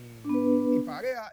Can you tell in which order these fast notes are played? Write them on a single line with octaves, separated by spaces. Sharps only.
D4 B3 B4